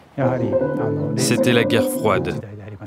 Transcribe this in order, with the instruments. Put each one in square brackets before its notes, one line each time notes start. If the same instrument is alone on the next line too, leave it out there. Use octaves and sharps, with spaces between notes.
[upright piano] E2 C5
B2
C5
D3 B4
D3 A4
A1 B4
A1
B3 C5
B4
D4
C5
B3 C5
E3
D2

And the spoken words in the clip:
C'était la guerre froide.